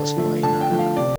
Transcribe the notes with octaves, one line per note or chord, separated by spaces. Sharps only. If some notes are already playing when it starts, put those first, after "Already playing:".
Already playing: D3 A5
F3 A3
D3 A5
G5
F3 A3
F5
C3 D5